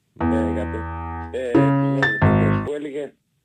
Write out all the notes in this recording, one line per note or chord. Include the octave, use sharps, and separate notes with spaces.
E2
C#3
A6
G#1